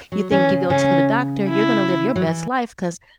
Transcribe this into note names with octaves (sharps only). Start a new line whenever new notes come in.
F#3
E3 C#4
C#3
C#3 C#4
E4
F#3
E3